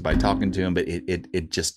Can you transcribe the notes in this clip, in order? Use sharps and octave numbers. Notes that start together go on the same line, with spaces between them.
C4 D#4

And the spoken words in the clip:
by talking to him, but it it, it just